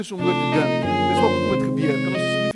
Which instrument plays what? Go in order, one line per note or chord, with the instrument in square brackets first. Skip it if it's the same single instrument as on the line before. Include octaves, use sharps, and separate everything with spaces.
[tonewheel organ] C3 F3 A3 [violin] D4
[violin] D#4
[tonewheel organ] F#2 D3 F3 A#3 C#4 [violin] G#4
[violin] C5
[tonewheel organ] C3 D#3 G#3 C4
[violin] C#5
[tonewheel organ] C3 F3 G#3 [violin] D#5